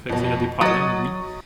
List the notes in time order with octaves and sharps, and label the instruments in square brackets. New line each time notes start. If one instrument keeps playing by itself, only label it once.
[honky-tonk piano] F2 B2
[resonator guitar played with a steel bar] F#3 D#5 [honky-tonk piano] D#6 A6